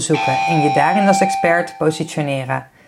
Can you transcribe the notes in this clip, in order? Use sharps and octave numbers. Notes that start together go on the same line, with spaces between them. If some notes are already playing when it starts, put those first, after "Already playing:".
G5 A5